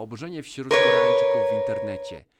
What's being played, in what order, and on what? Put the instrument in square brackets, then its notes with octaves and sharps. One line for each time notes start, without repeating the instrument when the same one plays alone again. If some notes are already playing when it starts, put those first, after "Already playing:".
[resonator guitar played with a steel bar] A#4 B4 C#5